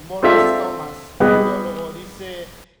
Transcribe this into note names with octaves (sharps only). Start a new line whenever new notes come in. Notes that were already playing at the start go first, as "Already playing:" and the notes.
C4 D4 F4 A4 E5 F5
G3 B3 G#4 D#5